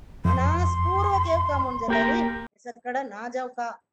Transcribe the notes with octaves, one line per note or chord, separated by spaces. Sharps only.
F2 C6
A#3 G4 A#4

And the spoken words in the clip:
मनासपूर्वक येवका म्हूण जाल्यार सकड ना जावका.